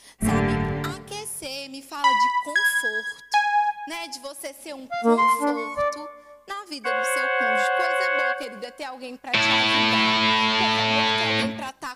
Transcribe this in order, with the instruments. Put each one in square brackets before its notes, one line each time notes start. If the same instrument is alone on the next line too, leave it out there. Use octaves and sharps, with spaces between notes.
[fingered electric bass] F#1 G#2 F#3 [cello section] D3 A#3 G4 [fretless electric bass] A3
[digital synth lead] B5
G#6
G#5
[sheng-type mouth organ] F5
A#3
C6
D4
C#6
D5
[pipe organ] C5 C#5 F#5
[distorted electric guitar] A2 E4